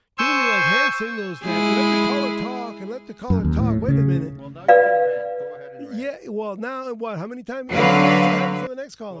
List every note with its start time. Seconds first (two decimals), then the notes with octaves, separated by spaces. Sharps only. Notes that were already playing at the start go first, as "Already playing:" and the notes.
0.18 C5 G#5 C#6 E6 G6
1.45 G#3 E4 G#4
3.30 F#2
3.45 D#2
3.59 A2
3.88 C#3
4.68 B4 D5 F5
7.72 D3 F#3 B4 F5